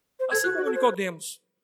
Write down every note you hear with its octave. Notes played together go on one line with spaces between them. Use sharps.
C5
A4 G#6
F#4 F#6
F#4
A4
C5